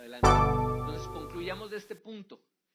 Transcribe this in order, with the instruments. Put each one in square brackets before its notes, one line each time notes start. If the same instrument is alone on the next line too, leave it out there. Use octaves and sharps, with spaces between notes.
[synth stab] G1 B2 A4 D6